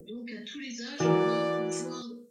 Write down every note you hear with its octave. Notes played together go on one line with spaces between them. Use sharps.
E3 F#4 A#4 D5